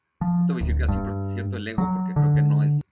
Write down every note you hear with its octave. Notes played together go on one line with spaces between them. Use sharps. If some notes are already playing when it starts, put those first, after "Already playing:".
F3
D1
G2
F#3
D3